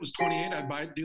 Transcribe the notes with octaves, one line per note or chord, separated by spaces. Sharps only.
F#4 G4 F5 G#5 A#6 D7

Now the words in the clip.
was 28, I'd buy do